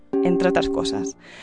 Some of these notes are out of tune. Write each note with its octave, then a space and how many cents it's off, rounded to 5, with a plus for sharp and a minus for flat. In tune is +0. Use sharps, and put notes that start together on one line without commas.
C#4 +0 G4 +0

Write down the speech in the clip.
Entre otras cosas.